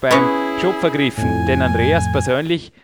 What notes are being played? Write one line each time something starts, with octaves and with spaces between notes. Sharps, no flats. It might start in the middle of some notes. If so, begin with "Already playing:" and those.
B3 C#4 E4 G#4 C#5
F2 A2 G#5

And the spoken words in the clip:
beim Job vergriffen, den Andreas persönlich